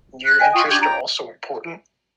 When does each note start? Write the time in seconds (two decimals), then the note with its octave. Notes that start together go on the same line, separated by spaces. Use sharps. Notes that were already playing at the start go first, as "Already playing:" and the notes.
0.24 F#6
0.40 D#5 G5 G#5
0.53 F4 C#6 D#6
0.69 D4 G4 G6 G#6
0.82 G5 A#5